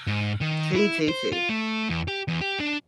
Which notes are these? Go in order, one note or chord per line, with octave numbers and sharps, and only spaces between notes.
G#2
D#3
E4
C5
F4
A3
E2
G4
E2
G4
D4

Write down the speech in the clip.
T T T